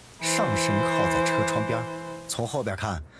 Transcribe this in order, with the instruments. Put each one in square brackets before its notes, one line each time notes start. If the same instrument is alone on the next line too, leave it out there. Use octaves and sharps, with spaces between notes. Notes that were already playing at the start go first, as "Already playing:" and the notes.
[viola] E3 C5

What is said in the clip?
上身靠在车窗边，从后边看，